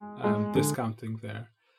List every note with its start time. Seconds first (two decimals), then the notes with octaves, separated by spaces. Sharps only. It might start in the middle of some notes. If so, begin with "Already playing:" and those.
Already playing: G#3
0.24 G#3
0.55 D3